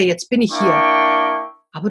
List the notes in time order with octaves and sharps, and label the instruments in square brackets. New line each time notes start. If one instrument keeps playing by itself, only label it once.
[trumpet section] A#3 D4 E4 G5 C#6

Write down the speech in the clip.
jetzt bin ich hier. Aber